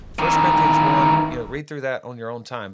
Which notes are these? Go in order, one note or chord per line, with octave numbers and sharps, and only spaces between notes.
D#3 E3